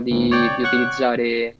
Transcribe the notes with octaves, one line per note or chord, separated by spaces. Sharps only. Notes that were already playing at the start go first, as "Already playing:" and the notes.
D2 A2
C#5 D5 G5
C#5 F#5 C#6 F#6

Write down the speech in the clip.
di, di utilizzare